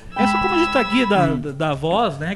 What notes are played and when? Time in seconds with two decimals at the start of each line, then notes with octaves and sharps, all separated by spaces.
0.16 G#3 G5 B5 E6 G#6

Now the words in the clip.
essa como a gente está aqui da, da, da Voz, né?